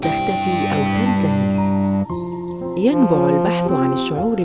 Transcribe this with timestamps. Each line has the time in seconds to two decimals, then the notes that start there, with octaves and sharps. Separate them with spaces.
0.03 G2 G5
2.91 F3
3.69 C4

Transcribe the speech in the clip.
تختفي أو تنتهي. ينبع البحث عن الشعور